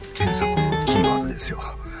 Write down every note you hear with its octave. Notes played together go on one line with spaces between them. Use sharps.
G#4
F#3 A4
G#4
D#3 G#4
A4
C3 G#4
A4
G#4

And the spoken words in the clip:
検索キーワードですよ。